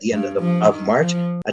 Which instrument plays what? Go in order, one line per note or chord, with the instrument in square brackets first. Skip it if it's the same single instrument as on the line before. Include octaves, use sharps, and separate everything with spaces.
[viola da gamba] G2
F3
D#3
F3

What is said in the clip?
the end of the of March a